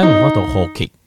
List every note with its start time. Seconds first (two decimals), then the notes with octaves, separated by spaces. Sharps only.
0.03 D#4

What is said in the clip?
让我们呼吸，